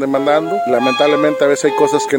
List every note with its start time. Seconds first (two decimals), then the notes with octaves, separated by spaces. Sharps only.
0.11 G#4 E5
0.44 F5
0.77 G#5 D6
1.11 C5
1.63 G#4 A5